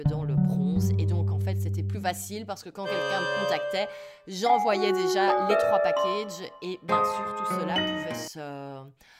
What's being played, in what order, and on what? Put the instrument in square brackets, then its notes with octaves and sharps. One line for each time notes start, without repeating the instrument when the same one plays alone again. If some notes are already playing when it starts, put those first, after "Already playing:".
[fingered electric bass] D3
F#3
G2
[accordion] C#3 C5 G6 [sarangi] D5
[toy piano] F#5 G#5
[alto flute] F#4
[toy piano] D5 G#5 D#6
[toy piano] A#4 B4 E5 [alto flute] D5
[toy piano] C6
[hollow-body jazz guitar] G#3 [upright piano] C5 A5 D#6
[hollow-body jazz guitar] F#3
[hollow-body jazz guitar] D#4 [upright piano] A#6 F#7
[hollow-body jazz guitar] A#2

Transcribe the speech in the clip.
dans le bronze. Et donc, en fait, c'était plus facile parce que quand quelqu'un me contactait, j'envoyais déjà les trois packages. Et bien sûr, tout cela pouvait se